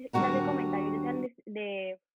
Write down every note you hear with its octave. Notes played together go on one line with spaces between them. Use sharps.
D#2 G3 D4 F#4 F#5 A#5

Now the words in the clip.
clases de comentarios, ya sean de,